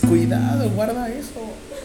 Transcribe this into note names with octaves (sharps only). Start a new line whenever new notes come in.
A2 B3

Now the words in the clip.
cuidado, guarda eso.